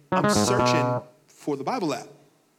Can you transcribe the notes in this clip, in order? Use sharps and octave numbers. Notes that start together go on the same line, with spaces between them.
F#3
G#3
G#2
B2
B2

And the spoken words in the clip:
I'm searching for the Bible app.